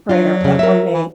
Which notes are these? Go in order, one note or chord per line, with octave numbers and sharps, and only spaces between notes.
F#3 D4 F4
F2 C#3
A#4 E5
E3